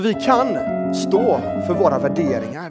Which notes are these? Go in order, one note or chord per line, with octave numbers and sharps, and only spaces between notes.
C#3 E5
D#5
C4 E5
C4
E5
F#3 F5
C#3
C4
F#5
G2 F5
G2 D#5
E5
G2
A3 D5
E3
G2
D5
C3 C#5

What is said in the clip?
vi kan stå för våra värderingar.